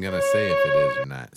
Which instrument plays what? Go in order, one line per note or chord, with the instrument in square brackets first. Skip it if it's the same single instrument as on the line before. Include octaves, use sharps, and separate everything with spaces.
[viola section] C#5